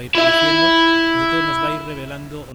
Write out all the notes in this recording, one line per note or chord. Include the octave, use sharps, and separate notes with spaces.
E4 E5